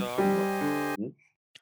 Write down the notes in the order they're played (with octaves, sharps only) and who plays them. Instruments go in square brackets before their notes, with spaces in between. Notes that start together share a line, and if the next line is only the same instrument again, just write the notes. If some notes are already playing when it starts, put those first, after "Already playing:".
[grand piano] G3 [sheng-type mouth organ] G4 C5 D#5 G#5
[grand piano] D3